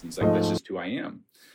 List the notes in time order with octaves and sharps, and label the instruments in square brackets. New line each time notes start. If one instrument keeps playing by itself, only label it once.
[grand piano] G#2 F3 A3 D#5